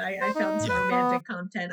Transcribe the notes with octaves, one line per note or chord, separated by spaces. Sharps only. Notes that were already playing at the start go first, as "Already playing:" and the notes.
C5
D#4
B4
B3